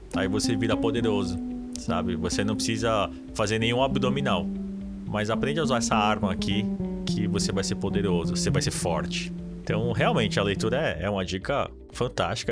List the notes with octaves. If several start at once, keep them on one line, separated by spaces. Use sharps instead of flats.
C4
C4
C#4
A#3
B3
A#3
C4
C4
G3
G#3
G3
A3
A#3
A3
G#3
G#3
G3
F#3
F3
G3
F#3
F#3
F3
F#3
F3
C#3
D3
D#3
E3
F3
E3
F3
E3
F3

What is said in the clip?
Aí você vira poderoso, sabe? Você não precisa fazer nenhum abdominal. Mas aprende a usar essa arma aqui que você vai ser poderoso, você vai ser forte. Então, realmente, a leitura é, é uma dica fantástica.